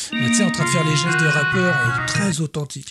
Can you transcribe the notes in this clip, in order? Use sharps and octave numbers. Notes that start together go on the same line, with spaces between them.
A#3 D#4
C#3 F4
D#3 F#4
B2 F#4
C#4
B2 D#4
D#3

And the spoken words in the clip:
euh, tu sais, en train de faire les gestes de rappeurs euh, très authentiques.